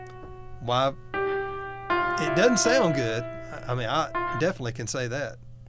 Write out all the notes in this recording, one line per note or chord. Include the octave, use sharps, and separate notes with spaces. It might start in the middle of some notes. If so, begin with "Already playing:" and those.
Already playing: F#4
G4
F4
E4
E4
F4